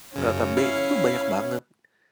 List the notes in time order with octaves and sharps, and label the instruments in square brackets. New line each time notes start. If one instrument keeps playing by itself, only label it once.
[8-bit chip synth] F#2 C#3 [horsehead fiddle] C#4
[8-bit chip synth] E4 F5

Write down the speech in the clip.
ternyata B itu tuh banyak banget.